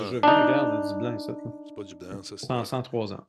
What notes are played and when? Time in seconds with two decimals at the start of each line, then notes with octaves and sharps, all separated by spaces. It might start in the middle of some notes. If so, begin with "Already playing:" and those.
0.23 D4 D#4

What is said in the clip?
déjà vu, regarde, du blanc, ça. là. C'est pas du blanc, ça. c'est- 100 103 ans.